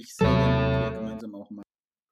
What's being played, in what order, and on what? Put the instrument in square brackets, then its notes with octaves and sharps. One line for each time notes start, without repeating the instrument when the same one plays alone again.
[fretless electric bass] D#2 C3 F#3 [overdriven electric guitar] A4 C#5